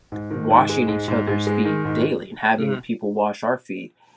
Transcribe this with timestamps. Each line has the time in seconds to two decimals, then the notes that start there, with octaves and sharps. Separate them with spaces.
0.12 G#2
0.31 D#3
0.50 G#2
0.69 G#3
0.88 G#2
1.08 G#2
1.27 G#2
1.47 G#3
1.65 D#3
1.85 G#2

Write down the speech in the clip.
washing each other's feet daily and having Mhm. people wash our feet